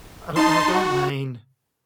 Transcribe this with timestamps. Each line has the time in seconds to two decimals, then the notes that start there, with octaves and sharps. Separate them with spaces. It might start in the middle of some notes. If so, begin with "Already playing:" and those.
0.36 D#4 A5 C6
0.68 F#4